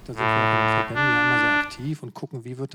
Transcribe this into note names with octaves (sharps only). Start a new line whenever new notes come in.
A2
D4